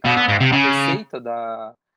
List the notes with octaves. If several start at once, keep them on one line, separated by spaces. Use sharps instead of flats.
B2
B3
G#2
C3
C#3